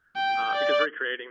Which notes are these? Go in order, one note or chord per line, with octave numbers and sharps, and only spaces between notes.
G5
D5